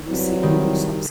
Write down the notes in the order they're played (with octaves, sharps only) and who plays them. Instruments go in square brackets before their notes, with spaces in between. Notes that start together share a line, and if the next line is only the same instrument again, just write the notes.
[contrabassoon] C2 [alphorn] F#3
[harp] D#3 [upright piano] G3